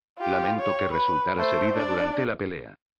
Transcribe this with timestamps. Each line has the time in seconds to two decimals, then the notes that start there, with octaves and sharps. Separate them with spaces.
0.18 F4 G4
0.60 C#5
0.93 B4
1.37 A3 C5
1.73 D4 D5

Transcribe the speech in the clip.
Lamento que resultaras herida durante la pelea.